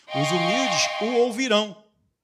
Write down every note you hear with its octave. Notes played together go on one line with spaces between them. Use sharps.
D#5 F5 G5 G#5 C6 C#6